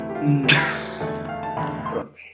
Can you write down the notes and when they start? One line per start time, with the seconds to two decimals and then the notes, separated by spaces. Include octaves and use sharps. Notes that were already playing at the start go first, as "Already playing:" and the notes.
Already playing: D2 C3 E3 A3 E4
0.09 G4
0.15 F4
0.43 D2 C3 E3 A3 G4
1.00 F1 E2 D3 A3 A4
1.29 F5
1.43 A5
1.57 F1 E2 D3 A3 B5
1.86 C6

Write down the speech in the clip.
Hum. Pronto.